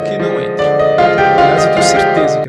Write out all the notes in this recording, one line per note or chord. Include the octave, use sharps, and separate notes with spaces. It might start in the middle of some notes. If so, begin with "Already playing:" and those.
Already playing: D3 F3 G#3 D#5
F3 G#3
D3 D5
D#5
F3 G#3 F4 F5
G4 G5
D3 F4 F5
D#5
F3 G#3 F4 F5
G4 G5
D3 D#5